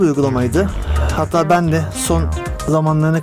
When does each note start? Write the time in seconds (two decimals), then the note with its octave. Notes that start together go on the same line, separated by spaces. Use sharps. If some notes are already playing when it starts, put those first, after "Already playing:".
0.23 A2
0.37 F#2
0.53 E2
0.72 G1
0.87 D2
1.13 F#2
1.34 G3
1.67 F#2
1.95 C4
2.10 D#2
2.36 F4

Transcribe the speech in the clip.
bir uygulamaydı. Hatta ben de son zamanlarına